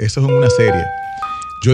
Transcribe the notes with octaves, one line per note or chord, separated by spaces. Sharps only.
B4
G5
D#6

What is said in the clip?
eso es una serie. Yo